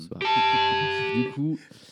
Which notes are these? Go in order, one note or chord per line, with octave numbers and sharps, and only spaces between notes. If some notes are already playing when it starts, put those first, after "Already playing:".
G4 A5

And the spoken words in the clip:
soir. du coup,